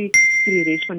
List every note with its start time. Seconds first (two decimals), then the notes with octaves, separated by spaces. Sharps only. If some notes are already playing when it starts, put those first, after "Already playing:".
0.14 C7